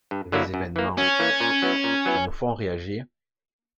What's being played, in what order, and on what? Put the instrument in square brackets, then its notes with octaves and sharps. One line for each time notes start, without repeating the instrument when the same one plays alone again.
[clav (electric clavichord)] G2
D3 F#3 A#3 E4
F#2
E3 A#3
[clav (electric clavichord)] F#2 [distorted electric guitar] C#4
[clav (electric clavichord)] E3 A#3
A#2
F#3 B3 E4
A#2
F#3 B3 E4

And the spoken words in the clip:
les événements qui nous font réagir